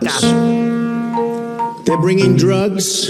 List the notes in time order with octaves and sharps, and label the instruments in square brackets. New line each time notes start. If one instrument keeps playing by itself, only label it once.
[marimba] E3 [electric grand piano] A#3
[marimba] A#4 G#5 A#5
A#5
E3 A#5 C6
C3 B3 F4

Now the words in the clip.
acá. bringing drugs.